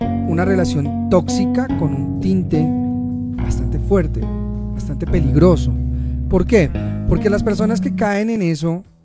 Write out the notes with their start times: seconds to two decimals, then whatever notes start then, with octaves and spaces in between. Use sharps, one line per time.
0.01 F#1 F#2 C#3 A#3
0.43 B3
0.85 A#3
1.28 B3
1.69 G#1 F#2 C#3 C#4
2.54 B3
3.38 A#1 G#2
4.22 G#3
5.07 C#2 B2
6.75 G#1 G#2
7.17 A#3
7.59 F#3